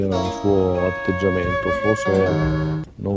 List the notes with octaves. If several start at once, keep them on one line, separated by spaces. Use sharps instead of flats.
A#3 C#4 E4
C#5
F#3
D#2 G#2